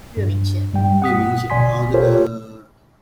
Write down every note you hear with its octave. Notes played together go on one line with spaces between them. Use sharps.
G2
G2 G3 G5
F#5 D#6 B6
G1 B2 D5 G#5 C6 B6
F4 G4 A4 A#4 C5 C#5